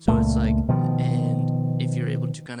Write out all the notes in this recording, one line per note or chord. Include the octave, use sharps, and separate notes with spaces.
C#2 G2 A#2 A3
B2 D#3 F3